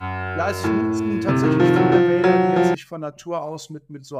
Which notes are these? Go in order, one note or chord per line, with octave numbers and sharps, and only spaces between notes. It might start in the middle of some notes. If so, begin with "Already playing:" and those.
Already playing: F#2
A2
C3
D#3
F3
F#3
F3
F#3
F3